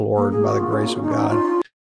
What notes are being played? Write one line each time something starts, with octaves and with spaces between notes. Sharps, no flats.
A#3
G#4
F#4
F4
C#4
A#3
C#4
D#4
C#4
D#4
F4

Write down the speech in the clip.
Lord by the grace of God.